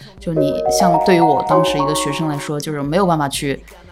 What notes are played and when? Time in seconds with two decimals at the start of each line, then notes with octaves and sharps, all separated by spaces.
0.36 F#4 A#4 C#5 D#5
0.65 D#5 F#5
0.80 F5 G#5
0.94 F#5 A#5
1.22 F#5 A#5
1.51 D#4 F#4 C#5 G#5 C6
1.79 A#5 C#6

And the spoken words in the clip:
就你像对于我当时一个学生来说，就是没有办法去